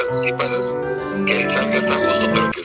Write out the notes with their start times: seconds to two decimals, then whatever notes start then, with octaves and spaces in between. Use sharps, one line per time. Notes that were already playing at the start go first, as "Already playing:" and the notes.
Already playing: B4
0.08 C3
0.24 F#4
0.38 B3 B4
0.53 F#3
0.68 D3
0.82 G4
0.97 D4 C5
1.12 G3
1.20 D5
1.27 D3 C5
1.37 D5
1.42 E4
1.56 A3
1.72 F#3
1.86 F#2 E5
1.91 D5
2.01 E4
2.15 A3 D5
2.30 E3 C5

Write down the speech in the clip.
anticipadas, que él salga hasta agosto, pero que